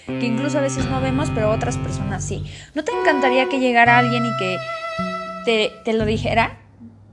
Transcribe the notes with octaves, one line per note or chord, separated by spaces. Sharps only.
C3
G1 F2 A2
F#4 B4
C3 E5
F#3
G#1 D2 B3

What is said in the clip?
que incluso a veces no vemos, pero otras personas sí. ¿No te encantaría que llegara alguien y que te, te lo dijera?